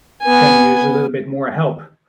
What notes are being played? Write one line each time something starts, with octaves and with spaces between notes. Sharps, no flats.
B3 G#5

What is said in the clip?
can use a little bit more help